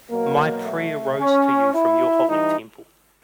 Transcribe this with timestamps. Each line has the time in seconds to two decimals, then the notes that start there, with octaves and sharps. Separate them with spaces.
0.11 B2 F#3 A#3
0.65 A3
1.21 C#4
1.75 E4
2.29 E3 G3 D#4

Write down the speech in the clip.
My prayer rose to you from your holy temple.